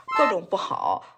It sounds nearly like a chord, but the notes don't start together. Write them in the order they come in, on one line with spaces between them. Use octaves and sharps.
C6 E6 A5 D#5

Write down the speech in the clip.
各种不好。